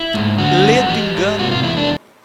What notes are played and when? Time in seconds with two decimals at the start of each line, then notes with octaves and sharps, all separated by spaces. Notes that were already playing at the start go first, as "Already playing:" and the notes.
Already playing: E4
0.14 G#2
0.38 D3 F#4
0.64 G2
0.89 E3 G4
1.14 G#2
1.39 C3 F#4
1.51 F4
1.63 E2 E4
1.77 D4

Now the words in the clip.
Lê do engano.